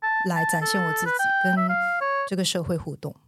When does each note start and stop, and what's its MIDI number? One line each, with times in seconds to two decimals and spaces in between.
0.03 0.24 81
0.35 0.56 81
0.62 1.03 69
1.06 1.19 71
1.19 1.56 79
1.57 1.68 76
1.69 1.96 77
2.01 2.25 73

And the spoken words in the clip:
来展现我自己，跟这个社会互动。